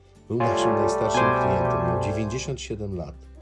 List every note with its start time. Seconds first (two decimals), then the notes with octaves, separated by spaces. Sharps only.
0.40 G3 A3 F4 C#5 G#5
1.14 B2 C5 G#5 D6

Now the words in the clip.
Był naszym najstarszym klientem, miał 97 lat